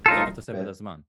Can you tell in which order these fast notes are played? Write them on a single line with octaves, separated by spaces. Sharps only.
A4 F4 D#4